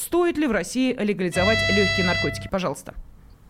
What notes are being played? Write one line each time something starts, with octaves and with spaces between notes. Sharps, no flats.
G1 C2 E5